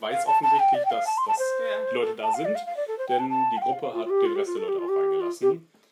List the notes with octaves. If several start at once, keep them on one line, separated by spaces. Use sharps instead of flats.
F5
A5
A5
G5
D5
G5
F5
A5
C6
A5
C5
A4
A5
F5
D5
F5
F5
D5
A4
C5
G5
A5
A5
F5
G5
F5
F5
F4
F4
G4
F4
G4
F4
A4
G4
F4
G4
F4
G4